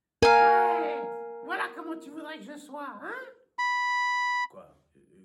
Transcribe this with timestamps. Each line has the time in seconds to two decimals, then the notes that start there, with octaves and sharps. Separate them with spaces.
0.22 A#4 F5 G#5
3.59 B5